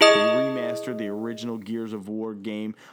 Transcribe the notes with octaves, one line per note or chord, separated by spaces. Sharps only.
E4 G#4 D#5 D#6